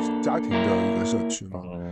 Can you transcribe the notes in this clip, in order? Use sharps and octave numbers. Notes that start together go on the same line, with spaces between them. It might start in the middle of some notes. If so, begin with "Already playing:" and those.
Already playing: A#3 D4 A4
A#3 E4 A#4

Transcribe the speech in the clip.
家庭的一个社区嘛，